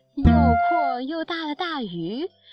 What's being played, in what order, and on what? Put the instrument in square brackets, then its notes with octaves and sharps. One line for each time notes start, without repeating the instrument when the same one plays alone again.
[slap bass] E2 E3 A#3 [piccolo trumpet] F5